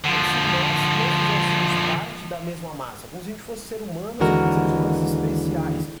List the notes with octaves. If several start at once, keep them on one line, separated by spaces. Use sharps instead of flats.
D3 F3
D#2 D3 E3 G#3 F#4 A#4